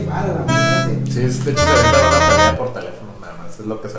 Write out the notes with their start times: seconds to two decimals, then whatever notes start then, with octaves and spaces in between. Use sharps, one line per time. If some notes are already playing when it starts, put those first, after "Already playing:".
Already playing: F#2 D3 F3
0.48 C3 E3 G#3 C#4 E4
1.56 E2 C3 E3 D4
1.66 D#4
1.75 D4
1.83 D#4
1.92 D4
2.02 D#4
2.11 D4
2.20 D#4
2.29 D4
2.37 D#4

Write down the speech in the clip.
para la ambulancia. Sí, de hecho se vende una pelea por teléfono, nada más, es lo que se